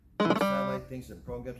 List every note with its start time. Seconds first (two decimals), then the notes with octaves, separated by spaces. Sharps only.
0.20 G#3
0.25 E3
0.30 G#3
0.36 A3
0.41 G3